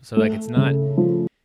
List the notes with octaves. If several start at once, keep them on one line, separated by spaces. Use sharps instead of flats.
A3
C#3
F3